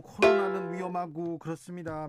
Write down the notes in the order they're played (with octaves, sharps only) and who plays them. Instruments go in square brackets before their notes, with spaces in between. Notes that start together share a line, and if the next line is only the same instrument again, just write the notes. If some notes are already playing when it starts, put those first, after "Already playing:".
[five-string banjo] E3 F4 E5 [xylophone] G4